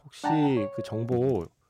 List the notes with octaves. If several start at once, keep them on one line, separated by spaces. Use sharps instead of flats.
D4 F#5 G5 A5 A#5
C#5
F#2